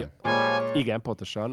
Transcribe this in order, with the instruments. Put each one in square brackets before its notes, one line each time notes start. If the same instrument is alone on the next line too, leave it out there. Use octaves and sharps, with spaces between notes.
[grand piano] A#2 G#3 [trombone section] F3 G3 [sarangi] C#5 [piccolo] G#5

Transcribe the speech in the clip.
Ja, igen, pontosan.